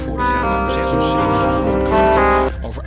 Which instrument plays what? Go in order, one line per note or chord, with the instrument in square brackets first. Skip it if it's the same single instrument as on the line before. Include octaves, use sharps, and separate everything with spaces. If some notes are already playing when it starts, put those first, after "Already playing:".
Already playing: [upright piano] D#3 C4
[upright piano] G3 [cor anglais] B3
[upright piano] G3 [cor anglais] A#3
[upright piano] C4
D#3
G2
C4
G3
[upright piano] G3 [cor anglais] A3
[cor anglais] G#3 [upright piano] C4